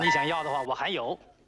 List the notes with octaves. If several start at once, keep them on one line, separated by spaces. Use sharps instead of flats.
A#5 A6 B6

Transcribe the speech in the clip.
你想要的话，我还有。